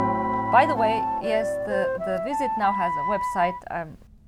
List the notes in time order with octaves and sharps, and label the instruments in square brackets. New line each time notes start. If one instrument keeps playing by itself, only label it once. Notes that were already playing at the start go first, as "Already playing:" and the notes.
Already playing: [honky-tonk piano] A2 F#3 C4 [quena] B5
[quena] A5
D5
C5
E5
A5
C6
B5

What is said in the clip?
By the way, yes, the the visit now has a website. I'm